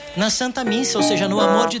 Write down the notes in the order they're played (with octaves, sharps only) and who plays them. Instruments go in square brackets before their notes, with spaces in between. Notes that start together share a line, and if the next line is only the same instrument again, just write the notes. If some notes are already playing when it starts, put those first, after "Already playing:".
[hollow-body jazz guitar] C2 F#4 A#4
[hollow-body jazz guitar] B2 D#5 G5 [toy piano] D4
[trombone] E3 [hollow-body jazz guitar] G#3 C4 [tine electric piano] B4 C#5